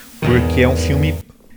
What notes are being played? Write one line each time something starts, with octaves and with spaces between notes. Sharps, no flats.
E2 G#2 D#3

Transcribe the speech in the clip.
Porque é um filme